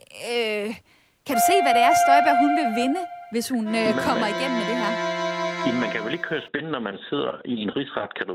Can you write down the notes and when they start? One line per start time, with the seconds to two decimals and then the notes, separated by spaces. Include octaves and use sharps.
1.32 F5 G5
3.66 F3 E4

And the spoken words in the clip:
Øh, kan du se, hvad det er, Støjberg hun vil vinde, hvis hun øh, kommer men, igennem med det her? Jamen, man kan vel ikke køre spændende, når man sidder i en rigsret, kan du